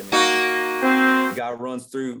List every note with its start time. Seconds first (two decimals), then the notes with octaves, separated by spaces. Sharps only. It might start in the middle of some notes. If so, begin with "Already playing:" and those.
0.12 A#3 D#4 F#4
0.82 C4 C5